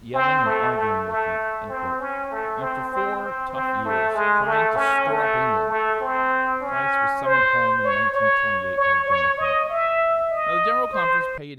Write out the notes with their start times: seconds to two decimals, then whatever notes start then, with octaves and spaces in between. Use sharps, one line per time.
0.14 C4
0.45 A3
0.76 A3
1.08 A3
1.69 C4
2.00 C#4
2.31 A3
2.61 C4
2.92 C4
3.23 C4
3.54 C4
3.85 A3
4.15 G#3
4.46 A3
4.76 C#4
5.07 A3
5.69 A3
6.00 C4
6.61 C#4
7.23 C5
7.85 C#5
8.15 C#5
8.77 C#5
9.08 C#5
9.38 D#5
9.69 E5
10.31 D#5
10.92 C5